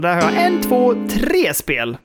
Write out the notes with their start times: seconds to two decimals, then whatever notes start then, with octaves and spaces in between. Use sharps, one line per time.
0.21 G#3 C4 D4 F4 G#4 A4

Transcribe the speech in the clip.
Där har jag en, två, tre spel.